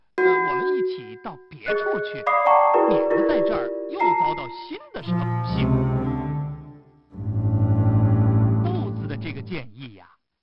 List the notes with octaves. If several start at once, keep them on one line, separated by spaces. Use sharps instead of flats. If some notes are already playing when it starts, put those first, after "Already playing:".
F#4
G#4 D#5 F#6
D5 F5 B5 D6 D#6 C7
D5 F#5 G5 A5 A#5 C#6
E4 F#4 G#4 A#4 B4 D5
E4 F4 G4 A#4 D5
F4 A5 A#5 C7
A#2 F3
C#2 C3
D3
A1 G2